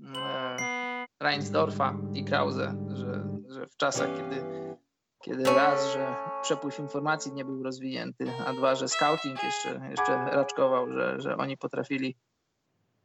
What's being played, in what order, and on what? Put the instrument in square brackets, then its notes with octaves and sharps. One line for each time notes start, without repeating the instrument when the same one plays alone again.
[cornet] C5 [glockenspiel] F#7
[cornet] B3 [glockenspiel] C7
[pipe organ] G#2 D3 G3
[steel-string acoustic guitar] G2 E3 B3 C#4 G4 F5
[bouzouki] A3 C#4
[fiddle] A#4
E5
G#4
[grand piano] G#4 F#5 G#5 B5 D6 G#6